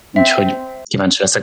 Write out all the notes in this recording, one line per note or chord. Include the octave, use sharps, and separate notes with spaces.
C4 E5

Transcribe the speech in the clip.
Úgyhogy kíváncsi leszek.